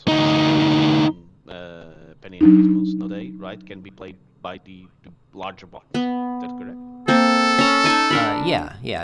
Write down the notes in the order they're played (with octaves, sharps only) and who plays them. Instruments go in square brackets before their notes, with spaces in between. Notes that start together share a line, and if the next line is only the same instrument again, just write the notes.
[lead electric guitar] D2 D#4
[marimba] F#3 D4 D#4
[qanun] B3
[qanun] A#3 C4 [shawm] A4
[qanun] C#4 A#5
D#4 G#5 A5
D4 A#4 B5